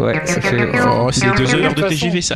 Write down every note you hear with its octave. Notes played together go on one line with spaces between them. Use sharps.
D#3
F3
G3
G#3
B3
G3
G#3
B3
C4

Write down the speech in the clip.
Ouais, ça fait. ça Oh, c'est deux De heures de TGV ça.